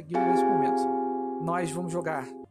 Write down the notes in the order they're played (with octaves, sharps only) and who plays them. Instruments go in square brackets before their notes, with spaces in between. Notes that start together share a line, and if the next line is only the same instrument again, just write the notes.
[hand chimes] C4 F4 G4 G#4 F5 G#5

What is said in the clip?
guilda nesse momento? Nós vamos jogar